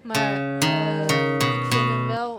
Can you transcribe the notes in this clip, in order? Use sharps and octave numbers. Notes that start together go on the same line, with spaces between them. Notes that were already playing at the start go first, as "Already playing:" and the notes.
C#3
D#3
C#3
B2
B2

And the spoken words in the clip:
Maar eh, ik vind hem wel...